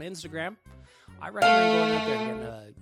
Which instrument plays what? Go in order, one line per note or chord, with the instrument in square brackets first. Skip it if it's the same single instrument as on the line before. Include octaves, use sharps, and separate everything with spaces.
[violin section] A3 [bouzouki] F5